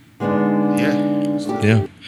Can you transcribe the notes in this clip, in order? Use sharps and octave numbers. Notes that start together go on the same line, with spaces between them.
D3 G#3 B3 D4 D#4
A3 G4